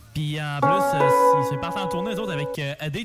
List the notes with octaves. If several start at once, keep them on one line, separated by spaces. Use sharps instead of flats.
C#4
B4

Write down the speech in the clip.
Puis en plus, euh, ils se partent en tournée, les autres, avec euh, A Day